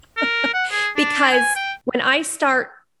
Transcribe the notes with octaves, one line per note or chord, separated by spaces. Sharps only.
A#4
F#5
G#4
D4
G#5
G5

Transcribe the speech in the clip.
because when I start